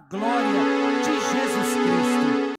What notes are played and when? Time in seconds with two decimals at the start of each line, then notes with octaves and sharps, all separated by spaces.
0.11 B3 C#4 G#4 A4